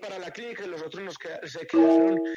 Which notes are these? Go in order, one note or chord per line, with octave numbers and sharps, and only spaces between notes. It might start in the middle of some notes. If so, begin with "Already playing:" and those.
E4 A#4 C#5 E5 G#5